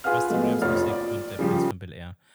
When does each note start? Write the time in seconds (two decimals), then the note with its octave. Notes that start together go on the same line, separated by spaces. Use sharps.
0.04 F4 G#4 B4 F5 F6
0.30 B2 F3 G#3 A3 B3
0.62 F1 F2 F3 C#5 F6 A6
0.90 D5
1.39 C#3 F3 G3